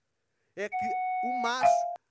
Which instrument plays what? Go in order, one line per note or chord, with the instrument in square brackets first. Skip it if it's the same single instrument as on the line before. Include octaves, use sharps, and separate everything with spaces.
[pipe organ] F#5
[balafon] E5 F5 G#5